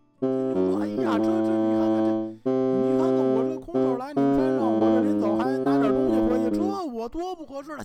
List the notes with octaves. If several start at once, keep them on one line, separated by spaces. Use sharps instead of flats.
C3
F#2
G#2
C3
A2
G#2
A2
C3
C3
C#3
C3
A2
A2
G#2
A2
C3
C#3
C3
A2
A2
G#2